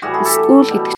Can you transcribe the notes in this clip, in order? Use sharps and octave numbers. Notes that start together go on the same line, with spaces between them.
A2 E3 G3 F#4 G#4
F#4 G#4
G4 A4
B2 G3